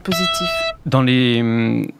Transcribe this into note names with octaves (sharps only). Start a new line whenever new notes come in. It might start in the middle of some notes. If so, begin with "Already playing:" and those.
E5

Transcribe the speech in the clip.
positif. Dans les,